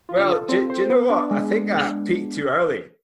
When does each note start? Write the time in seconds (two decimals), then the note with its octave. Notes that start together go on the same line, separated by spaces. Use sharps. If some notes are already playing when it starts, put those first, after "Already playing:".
0.09 F4
0.28 A4
0.49 C4
0.70 C5
0.90 B3
1.10 D4
1.31 G#3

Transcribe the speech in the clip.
Well, do, do, you know what? I think I peaked too early.